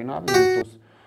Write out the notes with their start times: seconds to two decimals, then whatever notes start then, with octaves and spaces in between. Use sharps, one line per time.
0.28 G4
0.34 F#4